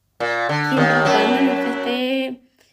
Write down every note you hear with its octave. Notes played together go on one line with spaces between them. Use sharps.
A#2
D3
D#2 D#3
F#2 F#3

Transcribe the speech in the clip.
siempre y cuando no se esté